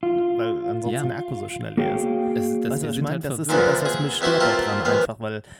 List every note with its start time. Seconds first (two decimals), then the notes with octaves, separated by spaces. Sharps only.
0.03 F4
1.77 A#3 F#4 G#4 C#5 F5 G5
3.49 A#2 D3 E3 F3 B3
3.86 G#4
4.21 F2 B3 E4 F#4 C5
4.40 A#3 C4 F4 G4 A5
4.85 A#1 D#2 B3 F5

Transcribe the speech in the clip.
weil ansonsten ja. der Akku so schnell leer ist. Es, das, weißt du, was ich meine? Halt das verwöhnt. ist so das, was mich stört daran einfach, weil